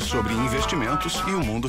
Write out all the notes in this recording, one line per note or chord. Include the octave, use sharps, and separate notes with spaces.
B3
A3
A3
G3
F#3
F#3
G3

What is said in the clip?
sobre investimentos e o mundo